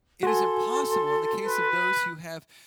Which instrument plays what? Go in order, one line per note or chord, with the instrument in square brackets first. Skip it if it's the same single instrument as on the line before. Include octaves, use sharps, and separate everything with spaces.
[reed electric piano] F#4 G#5 [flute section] A4 C6
[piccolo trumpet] B4